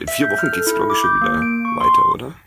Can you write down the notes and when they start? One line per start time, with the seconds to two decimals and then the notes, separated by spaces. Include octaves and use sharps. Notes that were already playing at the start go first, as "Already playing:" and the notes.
0.08 E5
0.22 G6
0.39 F6
0.53 A4
0.67 E4
0.90 D6
1.04 G6
1.21 A#3
1.42 D7
1.65 C#6
1.81 C6